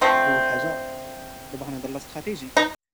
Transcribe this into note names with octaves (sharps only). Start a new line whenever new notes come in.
D3 F3 A3 C4
D#4